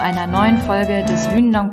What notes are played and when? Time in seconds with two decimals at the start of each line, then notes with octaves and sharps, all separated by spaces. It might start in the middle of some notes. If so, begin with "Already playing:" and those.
Already playing: F#5
0.29 E2 B2 F#3 G5
0.66 E5
1.02 D2 C#3 E3 A3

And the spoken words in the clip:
einer neuen Folge des Lündong